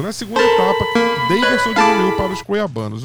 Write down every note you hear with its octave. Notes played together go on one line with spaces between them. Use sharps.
A4 A#4 C5 A5 B5
A#3
B4 C#5 D#5 F#6
E4 G#4 A4 F5 A5 D6